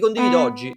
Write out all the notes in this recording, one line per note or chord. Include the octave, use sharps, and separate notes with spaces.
B3